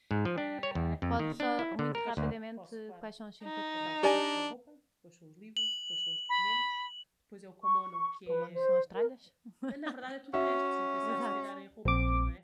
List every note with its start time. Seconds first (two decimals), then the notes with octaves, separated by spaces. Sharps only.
0.11 G#2
0.25 F3
0.38 D4
0.63 C#5
0.75 E2
1.02 F2
1.19 D#3
1.40 D4
1.59 E4
1.79 D3
1.95 A#4
2.17 D2
3.44 D#4
4.03 D4 G4 D5 G#5
5.57 F#7
6.29 B5
7.63 C#6
8.27 B4
8.54 C5
8.95 A#4
10.33 C#4 F#4 E5
11.85 A#1 C4 D6